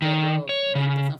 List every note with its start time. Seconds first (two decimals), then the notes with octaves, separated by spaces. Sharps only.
0.02 D#3
0.49 C#5
0.75 C#3